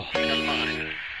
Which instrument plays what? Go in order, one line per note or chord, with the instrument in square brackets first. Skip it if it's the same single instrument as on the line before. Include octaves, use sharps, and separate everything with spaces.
[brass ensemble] D#2 [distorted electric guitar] F#4 [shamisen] C#5 [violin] D#7